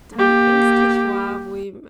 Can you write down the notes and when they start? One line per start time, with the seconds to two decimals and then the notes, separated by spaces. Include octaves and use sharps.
0.15 A#3 G4